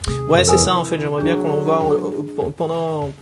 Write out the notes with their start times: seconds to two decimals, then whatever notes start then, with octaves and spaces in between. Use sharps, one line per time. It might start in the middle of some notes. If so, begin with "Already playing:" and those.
0.07 D#2 C3 G#4
0.48 E3 A#4 G#5 D#6
1.18 F#3 D4 G#4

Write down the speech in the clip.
Ouais, c'est Euh. ça en fait. J'aimerais bien qu'on le voit pendant.